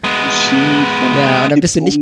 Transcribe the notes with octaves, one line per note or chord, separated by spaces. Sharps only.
G#3 B3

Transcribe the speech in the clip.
schief. Und ja, und dann bist du nicht um.